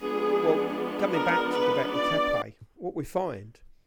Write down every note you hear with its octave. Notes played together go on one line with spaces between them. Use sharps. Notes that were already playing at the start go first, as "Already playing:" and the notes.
Already playing: F3 G#3 B3 D4 G#4
A#4
B4
D5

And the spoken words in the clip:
Well, coming back to Göbekli Tepe, what we find